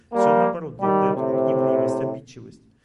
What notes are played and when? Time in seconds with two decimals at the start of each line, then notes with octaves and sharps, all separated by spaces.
0.12 G3 A#3
0.80 D#3 G3
1.14 A2 C3